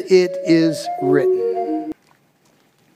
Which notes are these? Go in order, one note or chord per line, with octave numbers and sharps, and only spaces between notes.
C#5
D#5
D5
F5
F#4
F#4
A#4
F5
D#4